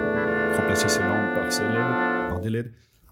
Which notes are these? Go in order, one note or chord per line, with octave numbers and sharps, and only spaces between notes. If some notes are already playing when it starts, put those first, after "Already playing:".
Already playing: E2 D3 A3 D4
E4
F4
A2 F3 B3 D4
F4 A4